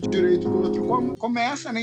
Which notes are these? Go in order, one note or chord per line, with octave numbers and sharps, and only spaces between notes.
G#2 F3 G#3 C4
G#2 F3 G#3 C4
C#3 F#3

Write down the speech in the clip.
direito do outro começa, né?